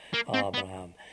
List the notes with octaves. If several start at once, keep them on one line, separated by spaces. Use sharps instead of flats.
A#3
C4
B3